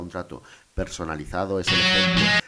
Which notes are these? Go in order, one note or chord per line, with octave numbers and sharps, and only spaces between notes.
F#3
G#3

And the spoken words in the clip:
un trato personalizado, es el ejemplo